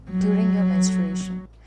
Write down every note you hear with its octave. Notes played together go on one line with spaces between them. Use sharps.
F#3